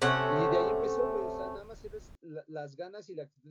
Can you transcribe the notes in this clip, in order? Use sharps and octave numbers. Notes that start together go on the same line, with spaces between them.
C3 A3 C#4 F#5